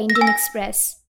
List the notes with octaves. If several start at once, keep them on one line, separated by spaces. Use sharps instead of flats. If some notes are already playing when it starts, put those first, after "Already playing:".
A#6
E6
G#5
A#6